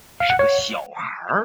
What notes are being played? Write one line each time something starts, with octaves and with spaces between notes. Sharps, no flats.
F5
F#5
C#5